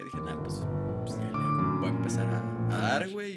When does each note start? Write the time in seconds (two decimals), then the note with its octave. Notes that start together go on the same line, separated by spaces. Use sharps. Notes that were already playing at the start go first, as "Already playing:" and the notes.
Already playing: D6
0.13 D#2
0.38 G1
0.61 G1
0.86 A#1
1.10 A2
1.34 D3 D6
1.59 F#2
1.83 A#2
2.07 A#2
2.31 A2
2.56 A#1